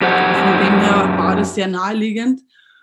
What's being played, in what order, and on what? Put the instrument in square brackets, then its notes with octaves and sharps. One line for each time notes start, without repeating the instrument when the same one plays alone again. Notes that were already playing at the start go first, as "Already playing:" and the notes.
[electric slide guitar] F#2 G4 C5 F#5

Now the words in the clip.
von dem her war das sehr naheliegend.